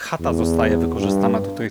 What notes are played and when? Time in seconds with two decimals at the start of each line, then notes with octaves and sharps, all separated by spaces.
0.20 E2
0.99 G2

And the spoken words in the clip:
chata zostaje wykorzystana, do której